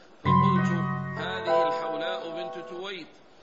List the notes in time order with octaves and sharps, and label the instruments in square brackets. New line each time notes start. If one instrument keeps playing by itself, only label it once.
[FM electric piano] G2 C#3 F#3 [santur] F#4 B5 C6
[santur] F#4 D#5
A3
[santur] B4 [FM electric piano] E5 G5